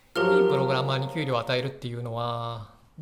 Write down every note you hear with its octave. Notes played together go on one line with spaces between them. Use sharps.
F3 F#3 G4 A#4 F6